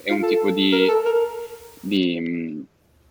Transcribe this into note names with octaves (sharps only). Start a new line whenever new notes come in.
F4
A4
A#4
A4
A#4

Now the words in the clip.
e un tipo di, di,